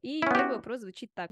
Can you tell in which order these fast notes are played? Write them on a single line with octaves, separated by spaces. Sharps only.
E4 C#4 B3 G4 F#4